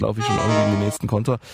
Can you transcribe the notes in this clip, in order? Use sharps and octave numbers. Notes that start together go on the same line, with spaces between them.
G#4
G4
E4
D#3 D#4